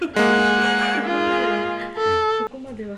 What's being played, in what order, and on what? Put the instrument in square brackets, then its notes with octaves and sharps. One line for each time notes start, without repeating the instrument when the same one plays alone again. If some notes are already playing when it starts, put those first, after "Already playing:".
[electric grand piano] G#3 A#3 [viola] F#5 G#5
[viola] F4 G#4
A4